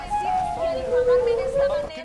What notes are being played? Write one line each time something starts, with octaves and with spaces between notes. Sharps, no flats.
G#5
F#5
F5
E5
C5
B4
B4
A#4
C5
C#5
D5